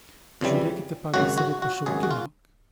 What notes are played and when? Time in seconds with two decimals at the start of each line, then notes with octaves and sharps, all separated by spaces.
0.41 F2 C#3 E3 G3
1.14 G#1 F#2 C#3 F#4
1.38 F#4
1.62 F#4
1.86 G#1 F#2 C#3 G#4
2.03 F#4
2.11 F4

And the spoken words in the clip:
žiūrėkite pagal savo pašaukimą